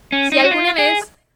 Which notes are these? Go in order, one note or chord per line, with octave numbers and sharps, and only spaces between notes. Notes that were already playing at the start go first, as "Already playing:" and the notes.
C#4
D#4
F#4
F4
G#4